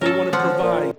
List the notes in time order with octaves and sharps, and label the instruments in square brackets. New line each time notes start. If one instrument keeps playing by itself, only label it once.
[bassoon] C#4 [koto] A4 A#4
[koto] F3 F#5
[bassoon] A#2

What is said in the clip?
they want to provide